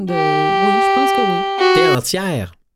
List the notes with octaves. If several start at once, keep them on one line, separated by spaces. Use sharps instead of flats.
G4
F#4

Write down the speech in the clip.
De... Oui, je pense que oui. T'es entière.